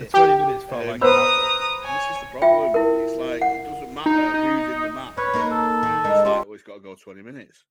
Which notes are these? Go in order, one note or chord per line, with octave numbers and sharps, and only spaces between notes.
G4
B4 C5 A#5 D#6 E6
C#5 G#5
F4 E5 G5
E4 A#4
F#5
D#4
D#4
C#4 B4 C#5
A#3 D#4 A#4
A4
D#3
G#3 D#4 A#4
C#4 F4 G4